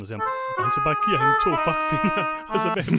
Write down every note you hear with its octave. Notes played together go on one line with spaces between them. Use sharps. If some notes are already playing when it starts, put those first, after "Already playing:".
A4
C5
F#4
G#4
G#4
A4
G#4
E4
D#4
A3